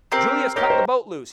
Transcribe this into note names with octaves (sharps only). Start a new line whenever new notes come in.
C4 G4 A#4
D#4 G4 A#4 C#5
C5